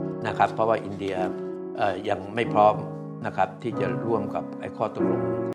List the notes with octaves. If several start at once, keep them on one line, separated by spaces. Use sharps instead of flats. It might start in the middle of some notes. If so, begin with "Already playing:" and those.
Already playing: D#3 F#3 C#4 E4
F#3 C#4 E4
D#3 G#3 C#4
C#3 G#3 B3
A#2 F#3 C#4 E4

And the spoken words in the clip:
นะครับ เพราะว่าอินเดียเอ่อยังไม่พร้อมนะครับที่จะร่วมกับไอ้ข้อตกลง